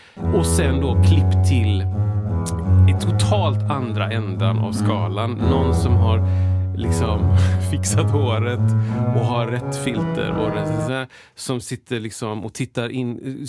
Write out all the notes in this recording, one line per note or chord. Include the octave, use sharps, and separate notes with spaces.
E2
F#2
G#2
E2
F#2
G#2
G#2
A2
G#2
E2
F#2
E2
F#2
G#2
A2
B2
C#3
E3
D#3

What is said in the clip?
Och sen då klipp till totalt andra ändan av skalan. Någon som har liksom fixat håret och har rätt filter och här, som sitter liksom och tittar in,